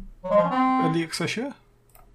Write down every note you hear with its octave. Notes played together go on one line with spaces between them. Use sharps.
F#3
G#3
F3
C#4
C4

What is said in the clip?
Early Accessie?